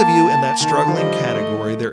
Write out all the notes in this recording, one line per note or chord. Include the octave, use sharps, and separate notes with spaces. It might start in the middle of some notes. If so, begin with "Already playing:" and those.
Already playing: A#3 A5
D#3 A5
D3
F3
G3 D#5
A3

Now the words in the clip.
of you in that struggling category, there